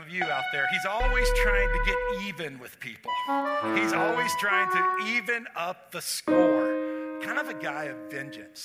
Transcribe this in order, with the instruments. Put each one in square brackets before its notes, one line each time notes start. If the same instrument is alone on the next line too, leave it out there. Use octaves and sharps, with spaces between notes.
[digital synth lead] F#5
[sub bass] D1 [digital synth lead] B4
[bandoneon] B5
C#4
D5
A2
E3
B5
F#4
F#4
[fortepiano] D#4 C5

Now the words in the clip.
of you out there. He's always trying to get even with people. He's always trying to even up the score. Kind of a guy of vengeance.